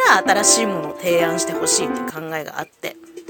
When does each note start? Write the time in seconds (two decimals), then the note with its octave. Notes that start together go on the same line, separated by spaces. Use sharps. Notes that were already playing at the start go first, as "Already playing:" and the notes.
0.05 G4
0.13 D4 F4
0.25 C4 E4
0.37 D4 F4
0.42 G4
0.48 D4 F4
1.10 F4
1.19 E4 G4
1.54 F4 A4
1.63 G4 B4
1.72 F4 A4
1.81 B3
1.90 C4